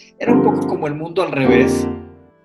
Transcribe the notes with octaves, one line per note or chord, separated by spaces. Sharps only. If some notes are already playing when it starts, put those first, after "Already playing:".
G2 D3 F3 C4 A#4
F2 D3 A#3 G4